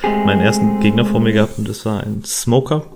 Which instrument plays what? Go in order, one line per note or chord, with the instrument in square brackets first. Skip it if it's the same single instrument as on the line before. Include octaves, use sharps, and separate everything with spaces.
[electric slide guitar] G#3 A3 C4 G4 G#4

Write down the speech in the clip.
meinen ersten Gegner vor mir gehabt und das war ein Smoker.